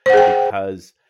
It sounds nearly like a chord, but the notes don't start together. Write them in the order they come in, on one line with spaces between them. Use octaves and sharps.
C5 F#5 G#4 G5